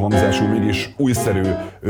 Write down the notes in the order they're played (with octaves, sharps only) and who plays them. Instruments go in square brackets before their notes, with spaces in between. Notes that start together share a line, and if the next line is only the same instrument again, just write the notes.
[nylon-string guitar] E3 G3 C4 E4 F4 G#5
A#3 F4 G#4
F#3 D#4 E4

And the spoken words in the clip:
hangzású, mégis újszerű